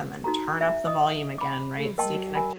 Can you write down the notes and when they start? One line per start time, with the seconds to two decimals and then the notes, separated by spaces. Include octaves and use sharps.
0.24 D#4 F#4 A4 A#5
0.61 E5
0.87 D#5 D#6
1.38 B5 D6
1.98 A#4 D#5 G5 A5 C6
2.35 A#4 G#5 B5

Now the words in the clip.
and then turn up the volume again right mm-hmm. stay connected